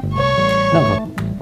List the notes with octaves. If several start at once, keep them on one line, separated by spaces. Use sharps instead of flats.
C#5 C#6